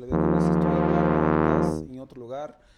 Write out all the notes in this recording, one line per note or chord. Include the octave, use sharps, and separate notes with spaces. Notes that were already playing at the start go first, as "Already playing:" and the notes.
D#2 F3